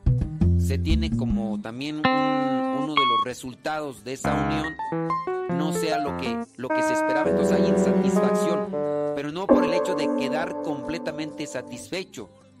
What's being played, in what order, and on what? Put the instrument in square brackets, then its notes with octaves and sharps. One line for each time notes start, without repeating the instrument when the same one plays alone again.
[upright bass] B2
D#3
F2
D2
A#2
G#3
[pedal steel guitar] C4
C#6
[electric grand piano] C#2
A#6
A5
E3
C6
F#4
F3
A4
F5
F2
A#3
[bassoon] D#4
[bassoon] E2 [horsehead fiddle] F#3 G3
[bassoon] G#3
D3
[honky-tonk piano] B3 D4 A4 C5 C#5